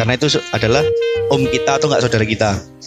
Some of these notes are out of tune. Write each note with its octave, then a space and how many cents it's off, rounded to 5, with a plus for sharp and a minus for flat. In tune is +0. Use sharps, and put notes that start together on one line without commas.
A#4 -5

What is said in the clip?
Karena itu adalah om kita atau nggak saudara kita.